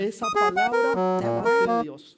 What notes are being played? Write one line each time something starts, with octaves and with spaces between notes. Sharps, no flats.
D#6
G#4
F#5
A#4
F#3
A#2
A#4
A#3